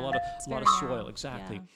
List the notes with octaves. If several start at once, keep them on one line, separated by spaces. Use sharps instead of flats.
F5 A6
C6 C#6 D#6 E6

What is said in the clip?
lot of a lot of very soil. narrow. Exactly, Yeah.